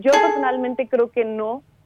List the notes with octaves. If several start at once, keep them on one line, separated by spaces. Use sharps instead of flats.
G#4 A4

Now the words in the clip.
Yo personalmente creo que no,